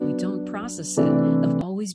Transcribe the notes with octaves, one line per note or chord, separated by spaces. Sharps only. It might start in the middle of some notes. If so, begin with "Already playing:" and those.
Already playing: F#3 B3 D4
C3 E3 A3 D4